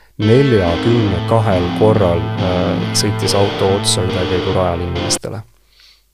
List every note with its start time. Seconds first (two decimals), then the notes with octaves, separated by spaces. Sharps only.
0.22 A3
0.64 C4 D#4 A#4
1.07 A2
1.50 F3 C4 G4
1.94 A2
2.37 F3 C4 G4
2.80 A2
3.22 A3 D4 G4 A#4
3.66 A2
4.10 A3 D4 G4 A#4
4.52 C3
4.95 G3 D4 F4 C5